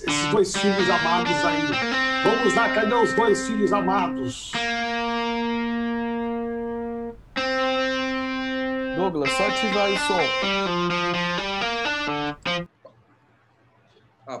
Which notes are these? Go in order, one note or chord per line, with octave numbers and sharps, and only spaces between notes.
D3
G3
A#3
D4
C4
A#3
C4
A#3
C4
C4
C4
C4
D4
C4
G3
F3
F3
F3
G3
A#3
D4
D3
F3